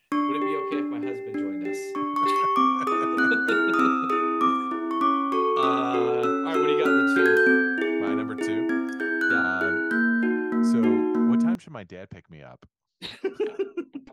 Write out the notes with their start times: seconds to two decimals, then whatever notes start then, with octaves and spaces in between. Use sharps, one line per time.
0.12 D4 C#6
0.42 G4
0.72 D4
1.03 G4
1.34 D4
1.65 G4
1.95 D4 C#6
2.16 C#6
2.26 G4
2.36 C#6
2.56 C4 D6
2.87 G#4 D#6
2.92 E4
3.17 C4 F#6
3.48 E4 G#4 F6
3.74 D#6
3.79 C4 E6
4.10 E4 G#4 D#6
4.41 C4 D6
4.71 E4 G#4
4.91 C#6
5.01 C#4 D6
5.32 F#4 A4 C#6
5.56 D6
5.63 C#4 D#6
5.94 F#4 A4
6.23 C#4 E6
6.54 F#4 A4 E6
6.85 C#4 F6
7.16 F#4 A4 G6
7.26 G#6
7.37 G6
7.46 C4
7.78 E4 G#4
8.07 C4
8.38 E4 G#4
8.69 C4 G#6
8.89 G#6
9.00 E4 G#4 G6
9.21 F#6
9.30 C4 F6
9.61 E4 G#4 F#6
9.91 A#3 G6
10.23 D#4 F#4
10.52 A#3
10.83 D#4 F#4
11.15 A#3